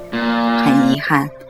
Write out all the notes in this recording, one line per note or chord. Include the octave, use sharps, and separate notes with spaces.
A#2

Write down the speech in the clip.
很遗憾，